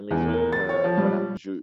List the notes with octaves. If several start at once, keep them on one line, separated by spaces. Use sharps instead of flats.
E2
A#4
A6
C#5
F3
G3